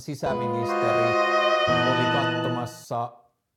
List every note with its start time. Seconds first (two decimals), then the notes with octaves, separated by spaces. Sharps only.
0.26 G#3 B3 F4 B4
0.68 F#4 C5 D#5 C6
1.67 A#2 E3 B3 A5 F#6
2.34 D#5